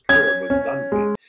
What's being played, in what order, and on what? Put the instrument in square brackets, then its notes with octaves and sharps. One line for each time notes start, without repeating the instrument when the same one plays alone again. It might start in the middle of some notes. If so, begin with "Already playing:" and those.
[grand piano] C#4 G#6
C#4
G#3